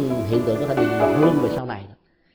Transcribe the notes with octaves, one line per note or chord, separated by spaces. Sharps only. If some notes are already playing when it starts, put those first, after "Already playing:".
Already playing: F#2 D3 G#3
E4
D4
D4
D4 F#4
E4 G#4
E2 B2 F#3 B4 D5